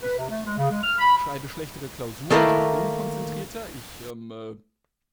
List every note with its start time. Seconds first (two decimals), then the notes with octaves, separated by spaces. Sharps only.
0.02 B4
0.18 C3
0.30 A3
0.46 G#3
0.58 C#3
0.71 G#3
0.84 F6
0.99 B5
2.30 D#3 A3 A#3 E4 A#4 B4